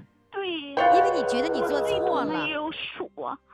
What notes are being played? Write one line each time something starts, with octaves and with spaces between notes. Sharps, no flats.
C#2 F4 B4 C#5 F#5 G5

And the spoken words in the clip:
对。因为你觉得你做错了都没。有说，